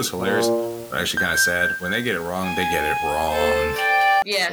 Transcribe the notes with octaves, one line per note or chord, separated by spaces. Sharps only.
A#2
G6
G#5
A4 C5
D5 G5